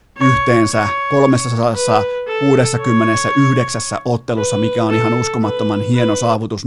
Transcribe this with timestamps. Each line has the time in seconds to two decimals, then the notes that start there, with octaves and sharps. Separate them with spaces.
0.18 C#5
0.70 C#5
1.74 B4
2.28 A4
2.80 C#5
4.38 B4
4.90 A4
5.43 B4
5.95 B4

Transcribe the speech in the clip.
yhteensä 369 ottelussa, mikä on ihan uskomattoman hieno saavutus